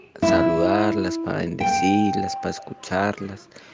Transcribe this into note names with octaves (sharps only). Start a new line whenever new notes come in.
E4
G5